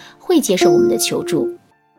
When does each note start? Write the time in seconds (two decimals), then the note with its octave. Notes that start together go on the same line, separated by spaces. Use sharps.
0.61 F4